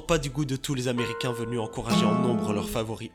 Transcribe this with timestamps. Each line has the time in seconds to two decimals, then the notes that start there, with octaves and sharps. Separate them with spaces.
0.97 A#4 C6 F#6
1.90 F3 G#3 A3 E5 C#6